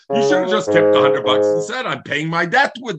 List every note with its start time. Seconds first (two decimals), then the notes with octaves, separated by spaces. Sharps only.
0.10 C#3
0.29 F#3
0.67 G#2
1.24 G#2